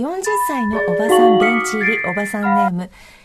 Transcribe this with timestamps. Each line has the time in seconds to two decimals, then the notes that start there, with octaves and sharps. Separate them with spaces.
0.25 B5 A6
0.73 G#4 D5 A6
1.08 D#4 F#4 F5 F#5 C#6 F#7
1.40 D6 D#6 F6 B6 C#7
1.81 G#6 A6 B6 C7 D7
2.43 F5 F#5 B5 F6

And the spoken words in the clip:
40歳のおばさんベンチ入りおばさんネーム、